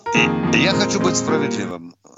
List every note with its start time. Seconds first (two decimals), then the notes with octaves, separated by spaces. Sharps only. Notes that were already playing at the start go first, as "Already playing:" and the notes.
0.06 A#4
0.15 F2 D#3 A#3 G#4
0.43 F2 D#3 A#3
0.72 A#2 G#3 C4 A#4
0.99 A#2 G#3 C4
1.27 A#2 G3 A#3 A#4